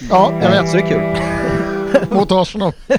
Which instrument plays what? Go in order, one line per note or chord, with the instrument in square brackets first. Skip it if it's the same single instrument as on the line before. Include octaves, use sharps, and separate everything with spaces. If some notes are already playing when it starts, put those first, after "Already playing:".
[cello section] E3 [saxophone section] G3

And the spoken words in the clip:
ja, jag vet. Så det är kul. Mot Arsenal.